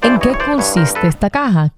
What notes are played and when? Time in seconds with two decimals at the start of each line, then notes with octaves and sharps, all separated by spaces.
0.02 G2 E3 C5 D5
0.21 C#5 D#5
0.34 C#5
0.40 C5 D5
0.58 G2 E3 B4 C#5
0.77 A#4 C5
0.95 A4 B4